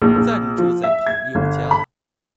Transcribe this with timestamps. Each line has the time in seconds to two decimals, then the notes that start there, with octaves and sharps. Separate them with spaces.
0.02 A#1
0.16 A#1
0.58 F3
0.84 E5
1.07 G#6
1.35 G1
1.71 B5